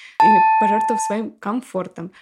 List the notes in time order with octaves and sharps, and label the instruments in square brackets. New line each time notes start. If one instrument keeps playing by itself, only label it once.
[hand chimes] A5